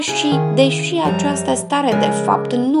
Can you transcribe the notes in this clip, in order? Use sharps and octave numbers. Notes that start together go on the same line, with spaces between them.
C#3 E4 G#4
D#3
F#2 F3 G3 A#5
C#3 G#3 A#4